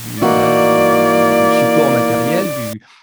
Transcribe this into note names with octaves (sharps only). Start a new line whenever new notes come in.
E3 A#3 D#4 F#4 D5